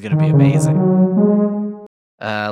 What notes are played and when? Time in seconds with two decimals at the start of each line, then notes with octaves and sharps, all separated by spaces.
0.12 D#3
0.33 C#3
0.54 D#3
0.75 F#3
1.17 G#3